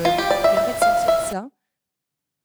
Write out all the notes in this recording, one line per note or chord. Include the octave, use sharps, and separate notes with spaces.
F4
G4
D5
E5
E5
F5
E5